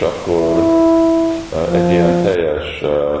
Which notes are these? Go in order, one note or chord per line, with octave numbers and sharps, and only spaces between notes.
E4
F3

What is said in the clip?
akkor egy ilyen teljes